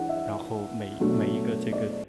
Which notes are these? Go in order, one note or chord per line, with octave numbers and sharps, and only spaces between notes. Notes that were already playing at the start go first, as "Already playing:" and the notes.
Already playing: E3 D4 F#5
E5
B2 F#3 A3 D4
D5